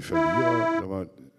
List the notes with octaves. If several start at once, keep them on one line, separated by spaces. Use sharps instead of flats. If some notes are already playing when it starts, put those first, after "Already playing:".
E4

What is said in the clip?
Verlierer